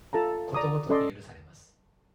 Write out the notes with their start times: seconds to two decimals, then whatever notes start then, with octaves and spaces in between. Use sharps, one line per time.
0.13 F4 A4 A5 A#5
0.54 D5 A#5 D6 D#6
0.89 C#4 A4 D5 D#5 C6